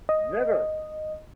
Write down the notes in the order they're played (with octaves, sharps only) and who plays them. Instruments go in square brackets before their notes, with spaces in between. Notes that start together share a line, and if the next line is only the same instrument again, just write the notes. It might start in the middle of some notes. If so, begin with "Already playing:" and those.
[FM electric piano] D#5